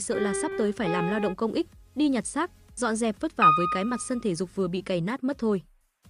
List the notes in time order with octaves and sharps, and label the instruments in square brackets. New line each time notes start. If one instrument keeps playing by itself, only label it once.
[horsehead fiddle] G4
G#4
[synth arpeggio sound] D#6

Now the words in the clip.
sợ là sắp tới phải làm lao động công ích, đi nhặt xác, dọn dẹp vất vả với cái mặt sân thể dục vừa bị cày nát mất thôi.